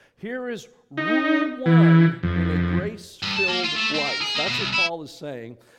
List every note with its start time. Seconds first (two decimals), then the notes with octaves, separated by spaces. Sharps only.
0.97 D#4
1.66 E3
2.23 F2
3.23 G2
3.37 A5
3.48 A#3
3.64 F4
3.76 A3
3.94 C4
4.08 A#4
4.21 G#4
4.35 A#3
4.47 B2
4.58 C2
4.73 E4